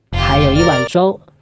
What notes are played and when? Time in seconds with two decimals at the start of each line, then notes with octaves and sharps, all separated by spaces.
0.13 F1 F4 G4
0.55 A#4 D5 F6